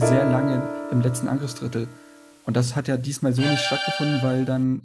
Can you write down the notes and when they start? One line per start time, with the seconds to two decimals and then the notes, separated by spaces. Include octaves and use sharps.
0.01 D4 E4 A4 A#4 D5 D#5
3.39 D5 G5 F6 G6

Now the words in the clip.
sehr lange im letzten Angriffsdrittel. Und das hat ja diesmal so nicht stattgefunden, weil dann